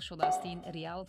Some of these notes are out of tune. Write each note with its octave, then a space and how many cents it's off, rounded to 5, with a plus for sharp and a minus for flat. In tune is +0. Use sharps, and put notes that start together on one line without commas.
G#4 +0 F#5 +0